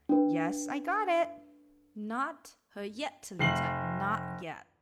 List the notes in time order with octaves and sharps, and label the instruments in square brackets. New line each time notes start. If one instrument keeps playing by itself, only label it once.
[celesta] D4 B4
[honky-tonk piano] F1 C7 F#7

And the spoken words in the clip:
Yes, I got it. Not 和 yet 连起来，not yet,